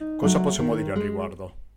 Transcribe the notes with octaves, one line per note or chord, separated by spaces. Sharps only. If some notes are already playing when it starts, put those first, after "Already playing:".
Already playing: D#4
F#3 A3
D#3
G#3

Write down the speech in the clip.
Cosa possiamo dire al riguardo?